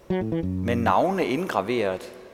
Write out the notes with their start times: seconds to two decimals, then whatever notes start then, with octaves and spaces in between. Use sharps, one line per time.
0.10 F#3
0.21 A2
0.32 E3
0.43 F#2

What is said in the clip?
med navne indgraveret